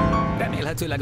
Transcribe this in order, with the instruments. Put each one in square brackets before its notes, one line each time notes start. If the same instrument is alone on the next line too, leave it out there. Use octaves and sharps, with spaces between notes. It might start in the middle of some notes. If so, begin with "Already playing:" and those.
Already playing: [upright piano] G2 E3 A3 C4 C6
C#6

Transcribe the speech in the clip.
Remélhetőleg